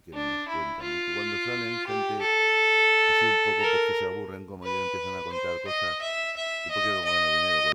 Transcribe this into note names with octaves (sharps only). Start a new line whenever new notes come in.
D4
E4
F4
G4
A4
A#4
B4
C5
D#5
E5
E5
D#5
D#5